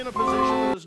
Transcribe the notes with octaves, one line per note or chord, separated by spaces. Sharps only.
A3 C4 F#4 C6
D6
C6
A5